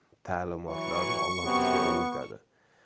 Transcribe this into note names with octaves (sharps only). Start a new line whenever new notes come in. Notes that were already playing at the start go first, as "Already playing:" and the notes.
E3 F#3 C#6
F#2 C3 F#3 B3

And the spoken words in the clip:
ta'limotlarni olloh bizga o'rgatadi.